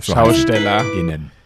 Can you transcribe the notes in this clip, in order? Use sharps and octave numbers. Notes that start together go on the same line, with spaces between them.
E4
B4
D6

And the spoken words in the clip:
so Schausteller. Innen.